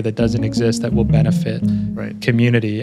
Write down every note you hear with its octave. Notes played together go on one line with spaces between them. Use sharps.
A#1 G#2 A#3
C#4
A#3
C#2 C#3 G#3
D#3
F3
G#1 G#2 G#3
A#3